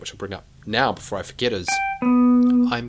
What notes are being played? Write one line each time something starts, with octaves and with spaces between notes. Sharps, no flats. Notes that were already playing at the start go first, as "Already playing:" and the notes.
G5
B3